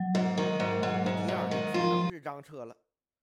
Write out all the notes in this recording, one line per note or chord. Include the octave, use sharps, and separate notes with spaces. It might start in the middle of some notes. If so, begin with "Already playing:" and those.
Already playing: F#3
G#2
D#3
G#2
G#2 F#3
G#2
G#2
D#3
F3 F4